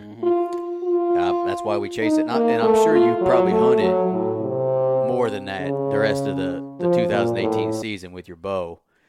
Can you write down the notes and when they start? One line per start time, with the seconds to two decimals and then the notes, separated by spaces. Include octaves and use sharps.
0.22 F4
0.83 F4
2.02 D#4
2.32 A#3
2.62 A3
2.91 F4
3.21 F#3
3.51 A3
3.81 F#3
4.11 A2
4.40 C3
5.60 C#3
6.80 F3
7.09 A#2
7.39 A2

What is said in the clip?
Mm-hmm. Uh, that's why we chase it. Not, and I'm sure you probably hunted more than that the rest of the, the 2018 season with your bow.